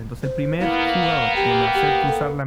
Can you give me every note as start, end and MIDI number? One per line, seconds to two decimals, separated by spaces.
0.23 0.55 72
0.60 2.39 58
0.60 2.39 59
0.60 0.93 64
0.60 1.33 77
1.01 1.33 78
1.36 1.65 67
1.36 2.27 79
1.75 2.02 67
2.07 2.31 69